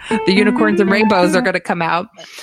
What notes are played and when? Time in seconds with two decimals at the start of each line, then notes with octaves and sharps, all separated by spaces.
0.11 A4
0.37 B3
0.58 D#4
0.72 F4
0.88 A3
1.01 A5
1.23 D#4
1.35 B3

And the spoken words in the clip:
the unicorns and rainbows are going to come out.